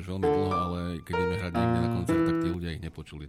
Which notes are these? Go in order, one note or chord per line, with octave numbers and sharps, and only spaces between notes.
D3
D6
A#4
A#2
E3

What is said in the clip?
už veľmi dlho, ale keď ideme hrať niekde na koncert, tak tí ľudia ich nepočuli.